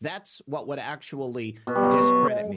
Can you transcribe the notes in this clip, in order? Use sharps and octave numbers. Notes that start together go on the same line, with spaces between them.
B2
G3
F#3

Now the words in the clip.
That's what would actually discredit me.